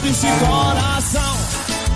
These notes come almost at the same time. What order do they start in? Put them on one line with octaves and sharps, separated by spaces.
A#3 D#3 D3 G#3